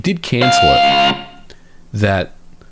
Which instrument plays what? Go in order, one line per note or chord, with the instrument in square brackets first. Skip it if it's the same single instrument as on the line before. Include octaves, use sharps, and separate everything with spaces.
[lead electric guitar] C#2 F5